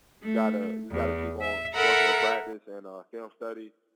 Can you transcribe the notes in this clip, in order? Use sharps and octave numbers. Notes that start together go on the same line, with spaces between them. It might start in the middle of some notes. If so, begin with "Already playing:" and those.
A3
E2
E5
A4 A#4 E5 F#5 A#5 B5